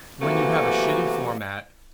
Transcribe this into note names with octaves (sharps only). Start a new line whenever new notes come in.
C3 E3 F#3 A3 A#3 F#4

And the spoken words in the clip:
when you have a shitty format